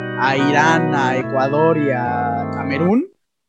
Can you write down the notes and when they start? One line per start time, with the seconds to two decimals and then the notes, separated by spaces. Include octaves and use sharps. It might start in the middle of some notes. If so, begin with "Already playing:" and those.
Already playing: B2 G3 D#4 F#4
0.36 B2 F#3 B3 D#4 F#4
1.21 B2 A3 E4
2.05 G2 D#3 A3 C4